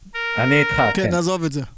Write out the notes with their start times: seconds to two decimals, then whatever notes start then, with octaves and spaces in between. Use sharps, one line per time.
0.14 A#4